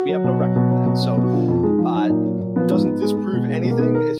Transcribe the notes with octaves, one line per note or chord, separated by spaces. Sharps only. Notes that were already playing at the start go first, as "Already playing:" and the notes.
Already playing: F#4
F#3
B2
F#3
B2
F#3
B2
F#3
B2
F#4
D3 F4
F2
G#3 D#4
F3
F#3 D#4
A#2
F#3
A#2
F3 B3
G#2
G#2
G#3
G#3
B2
G#3
B2
A#3
D#3 B3
A#4